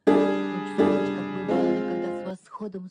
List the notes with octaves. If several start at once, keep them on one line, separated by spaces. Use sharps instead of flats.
G3 D4 G#4
G3 D4 G#4
G#3 C4 F4